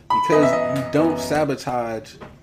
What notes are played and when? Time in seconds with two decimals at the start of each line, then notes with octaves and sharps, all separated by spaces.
0.10 B5
0.32 F#2 E3 B3 D#5
0.43 E5
0.53 D#5
0.99 F#2 E3 B3